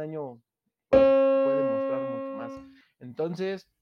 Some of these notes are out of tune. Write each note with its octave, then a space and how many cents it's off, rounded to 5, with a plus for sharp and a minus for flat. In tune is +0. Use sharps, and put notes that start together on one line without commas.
C#4 -45